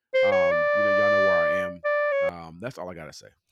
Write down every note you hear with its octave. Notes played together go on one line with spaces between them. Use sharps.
C5
C#5
D5
D5
C#5